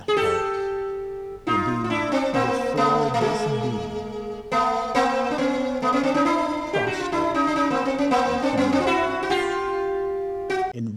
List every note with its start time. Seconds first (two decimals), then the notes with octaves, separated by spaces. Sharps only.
0.08 G#4
0.17 G4 A4
1.47 D#4 F4
1.84 F4
1.90 D4 E4
2.12 C4 D4
2.34 A#3 C4
2.77 A3 B3
3.14 A3
3.21 G#3 A#3
4.52 A3 B3
4.95 A#3 C4
5.31 D4
5.38 B3 C#4
5.82 A3 B3
5.92 B3 C#4
6.03 C4 D4
6.14 C#4 D#4
6.25 D4 E4
6.73 G4
6.87 F#4
7.00 F4
7.12 D4 E4
7.34 C#4 D#4
7.47 D4
7.56 C#4 D#4
7.70 A#3 C4
7.85 C4
7.98 C#4
8.11 A#3 C4
8.42 C4 D4
8.57 B3 C#4
8.73 C4 D4
8.80 F4
8.87 E4 F#4
9.23 F#4
9.30 F4 G4
10.50 F#4